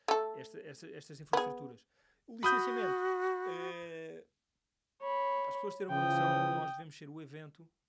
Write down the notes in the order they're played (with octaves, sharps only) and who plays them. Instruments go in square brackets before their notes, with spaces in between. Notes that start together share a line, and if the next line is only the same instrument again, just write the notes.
[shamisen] A3 A4
B3 G#4
[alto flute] F#4 [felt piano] B5 D#6 G6
[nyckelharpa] C#5 B5
[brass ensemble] C#3 E3 F3 [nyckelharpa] G5 D#6